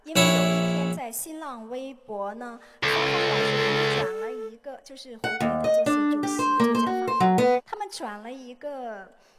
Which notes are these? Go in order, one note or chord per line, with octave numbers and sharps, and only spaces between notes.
A#1 E4 C#5
C#2 A4
F#5
D#2
D#5
D4
G4
C5
A#3
C5
F#4
C5
F#3
B3